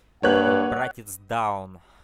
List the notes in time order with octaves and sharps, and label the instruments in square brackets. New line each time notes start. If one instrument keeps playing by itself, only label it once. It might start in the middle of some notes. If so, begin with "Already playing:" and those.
[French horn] G2 [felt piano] A#3 B4 [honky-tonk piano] C#5 F#6 [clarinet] F#5